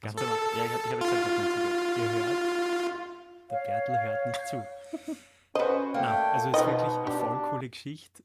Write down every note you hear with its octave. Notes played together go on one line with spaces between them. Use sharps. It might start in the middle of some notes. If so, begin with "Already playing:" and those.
A4
F4
C#5 F5
C#4 F#4 B4 C5 D#5
A3 A#3 D4 G5
B2 F3 B3 D#4 D#5
D4 G4